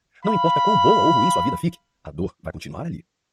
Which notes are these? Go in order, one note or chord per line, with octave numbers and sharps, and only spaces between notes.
F5 B5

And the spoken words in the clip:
Não importa quão boa ou ruim sua vida fique, a dor vai continuar ali.